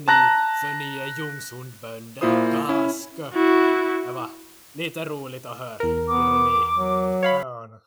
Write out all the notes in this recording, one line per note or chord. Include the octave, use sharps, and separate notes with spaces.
A5 A#5 F#6 A#6
A#2 A#3 E4 F4 C5 D#6
C#4 E4
E4 F#4
E2 A#4
B3 D6
F#3
C#5 F5 B5